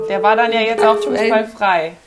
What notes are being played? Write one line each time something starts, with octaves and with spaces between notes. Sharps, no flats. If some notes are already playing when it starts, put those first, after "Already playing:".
Already playing: A4
G#4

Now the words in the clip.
Ja, der war dann ja jetzt auch Aktuell- fußballfrei.